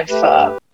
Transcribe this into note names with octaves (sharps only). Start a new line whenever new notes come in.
A3 G4 B4
G2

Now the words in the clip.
of uh,